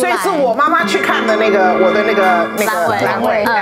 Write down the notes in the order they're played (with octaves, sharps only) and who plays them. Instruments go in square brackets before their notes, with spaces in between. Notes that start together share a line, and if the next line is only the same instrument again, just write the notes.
[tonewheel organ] A3 E4 G4 C#5 F5 D6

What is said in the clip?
所以是我妈妈去看的那个我的那个那个阑尾，